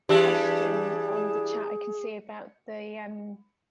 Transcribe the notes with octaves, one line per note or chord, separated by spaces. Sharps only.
E3 G3 D4 G4 G#4 E5 E6